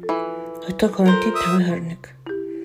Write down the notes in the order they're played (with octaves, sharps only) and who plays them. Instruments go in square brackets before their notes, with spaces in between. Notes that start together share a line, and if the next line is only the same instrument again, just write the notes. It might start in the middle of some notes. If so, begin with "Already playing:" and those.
[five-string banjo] E3
[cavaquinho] A#4 C5
[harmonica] E5 D#6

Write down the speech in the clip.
2 Коринтын 5:21.